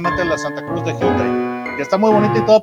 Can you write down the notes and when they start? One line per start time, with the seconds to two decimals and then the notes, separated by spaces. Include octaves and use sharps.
0.04 D3 C6 G#6 A6
0.67 A#2 C#4
1.01 F#2 A2 B3 C4 D4 G#4
1.17 B2 F#4
1.66 B4 C7
2.11 A#2 C#3 F3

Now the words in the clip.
mente la Santa Cruz de Hyundai que está muy bonita y todo,